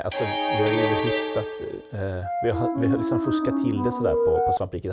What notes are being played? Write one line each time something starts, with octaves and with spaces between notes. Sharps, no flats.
D#4 G#4 C#5 G5
G4 A4
F5
E4
C#4
E4
D#4
C#4
B3
A#4
F#5